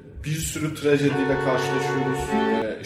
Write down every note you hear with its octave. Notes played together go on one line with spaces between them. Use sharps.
C#3 F#4 A4 A#4
A3 C#4 F#4 G4 A4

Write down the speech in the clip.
bir sürü trajediyle karşılaşıyoruz e,